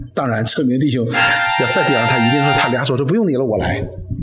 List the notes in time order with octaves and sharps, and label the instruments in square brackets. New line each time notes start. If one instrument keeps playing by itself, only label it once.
[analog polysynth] F5 G5 A5 A#5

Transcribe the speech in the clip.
当然，这名弟兄要在边上，他一定说他俩手说不用你了，我来。